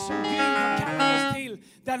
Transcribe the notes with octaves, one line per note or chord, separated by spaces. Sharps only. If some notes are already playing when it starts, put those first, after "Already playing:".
Already playing: G3
G#2
G#4
C#4
G#3
D#3
D#3
C#4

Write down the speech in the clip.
som Gud har kallat oss till, den